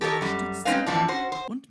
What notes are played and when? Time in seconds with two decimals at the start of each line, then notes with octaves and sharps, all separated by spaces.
0.01 G4 A4 A#4 C5 C#5 D#5
0.21 F#2 G3
0.65 G#3 C4 C#4 D#4 B4 F5
0.86 F2 A2 E3 F3 D4
1.08 C#4 F#4 C5
1.32 C5